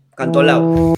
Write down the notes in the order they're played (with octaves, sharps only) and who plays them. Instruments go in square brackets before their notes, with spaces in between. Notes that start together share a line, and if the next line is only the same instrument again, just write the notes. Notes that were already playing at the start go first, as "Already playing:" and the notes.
[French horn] E3